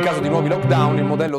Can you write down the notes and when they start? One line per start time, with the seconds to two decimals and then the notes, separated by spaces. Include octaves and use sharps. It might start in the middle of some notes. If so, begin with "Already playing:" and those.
Already playing: F3
0.22 D3 G3
0.62 C3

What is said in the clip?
caso di nuovi lockdown, il modello